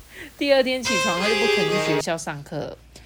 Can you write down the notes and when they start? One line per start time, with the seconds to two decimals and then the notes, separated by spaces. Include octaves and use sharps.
0.85 C5
1.21 G4 G#4
1.70 D#3 G#4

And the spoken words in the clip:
第二天起床，他就不肯去学校上课。